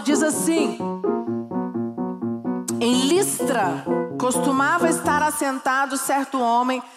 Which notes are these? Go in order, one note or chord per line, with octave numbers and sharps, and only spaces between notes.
A#3 F4 G#4
F#3
A#3 F4 G#4
F#3
A#3 F4 G#4
A#2
F#3 B3
A#2
F#3 B3
A#2
F#3 B3
A#2
F#3 B3
C#3
F3 B3 F4 B4
C#3
F3 B3 F4 B4
C#3
F3 B3 F4 B4
C#3
F3 B3 F4 B4
F2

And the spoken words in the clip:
Diz assim: Em Listra costumava estar assentado certo homem,